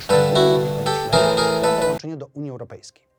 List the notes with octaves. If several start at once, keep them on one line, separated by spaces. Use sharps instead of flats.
G2 D3 A4 B4
E4 F#4
G4 A4
A2 E3 G#4 A#4
G#4 A#4
A4 B4
B4